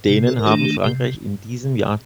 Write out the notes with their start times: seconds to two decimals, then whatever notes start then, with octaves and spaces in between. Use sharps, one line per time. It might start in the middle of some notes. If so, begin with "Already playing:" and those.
0.08 C3 G4
0.27 F#4 A4
0.39 A#4
0.46 D#3 A3 D4 F#4 A4
0.65 G4
0.84 C3 G4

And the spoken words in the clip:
Dänen haben Frankreich in diesem Jahr